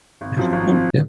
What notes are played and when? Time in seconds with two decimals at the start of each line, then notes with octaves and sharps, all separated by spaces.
0.21 G#1
0.37 F#2 F3 C4
0.52 G#1
0.70 F3 C4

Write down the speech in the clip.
Yeah. Yeah.